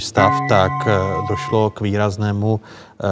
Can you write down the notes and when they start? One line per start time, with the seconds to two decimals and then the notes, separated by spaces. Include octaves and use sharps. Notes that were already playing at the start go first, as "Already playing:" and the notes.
0.17 C#3 F#5 C6 B6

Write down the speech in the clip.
stav, tak eh, došlo k výraznému